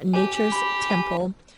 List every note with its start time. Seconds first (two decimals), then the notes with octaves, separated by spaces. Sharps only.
0.13 G4 G#5
0.52 B5
0.90 G#5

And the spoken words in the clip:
Nature's Temple,